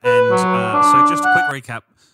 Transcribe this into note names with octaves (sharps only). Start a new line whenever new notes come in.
B4
F#3
D4
F#5